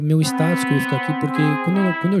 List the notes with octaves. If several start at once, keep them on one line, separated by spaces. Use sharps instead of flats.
B3 C4
G#4
E4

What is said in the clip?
meu status que eu ia ficar aqui, porque quando eu, quando eu